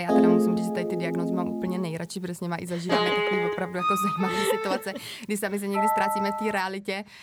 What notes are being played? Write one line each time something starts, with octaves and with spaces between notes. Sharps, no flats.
A3 C4 F4 G#4 D#5 G#5
G#3
D#6
A4
D#5 A5 E6 B6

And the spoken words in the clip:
Já teda musím říct, že tady ty diagnózy mám úplně nejradši, protože s nimi i zažíváme takový opravdu jako zajímavý situace, kdy sami se někdy ztrácíme v té realitě.